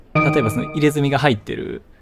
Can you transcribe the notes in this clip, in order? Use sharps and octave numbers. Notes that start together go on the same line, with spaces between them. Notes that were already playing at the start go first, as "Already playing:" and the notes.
D#3 D#6 D7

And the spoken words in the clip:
例えばその入れ墨が入ってる